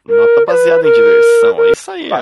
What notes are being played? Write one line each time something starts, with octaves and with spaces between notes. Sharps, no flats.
A#4
D5
B4
A#4
A#4